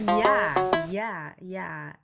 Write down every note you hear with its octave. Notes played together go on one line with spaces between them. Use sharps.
F3
G#3
F#3
E4